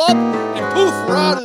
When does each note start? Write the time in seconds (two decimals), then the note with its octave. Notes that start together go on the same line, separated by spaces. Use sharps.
0.08 A#2 A#3 B3 D#4 G4
0.33 A2 A3
0.58 G#2 G#3 C#4 F#4 B4
1.08 F#2 F#3 C4 F4 G#4 B4